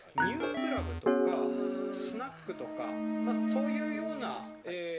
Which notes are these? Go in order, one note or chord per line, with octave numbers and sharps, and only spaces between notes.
F2 B2 A#5 F#6 G#6
D4 G#4 A#4 C5 C#5
C4 E5
E2
B3 C#4 F#4 G#4 C#5
A3 D#4